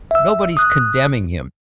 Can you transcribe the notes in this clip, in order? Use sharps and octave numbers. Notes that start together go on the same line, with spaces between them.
E5 E6
D#6 F#6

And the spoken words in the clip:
Nobody's condemning him.